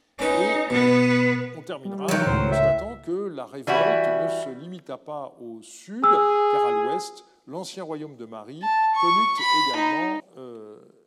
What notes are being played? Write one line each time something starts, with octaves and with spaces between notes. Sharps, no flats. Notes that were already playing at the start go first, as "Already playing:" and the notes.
C#4 D#4 B4
B2 B3 B4
G3
D#3 F3 F#3 D#4
C#2 A2 C#3 C5
E5
E3 G3 E4 F#4
G#4 E6
A5
C#6
B5
D#4